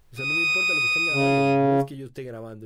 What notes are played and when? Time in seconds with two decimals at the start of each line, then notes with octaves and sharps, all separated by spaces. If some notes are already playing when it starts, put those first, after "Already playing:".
0.20 D#6
1.12 C#3